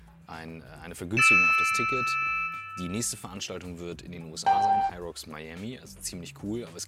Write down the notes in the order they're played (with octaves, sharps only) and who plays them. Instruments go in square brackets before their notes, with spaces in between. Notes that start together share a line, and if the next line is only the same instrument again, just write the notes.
[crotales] E6 A6 D7 E7
[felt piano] G5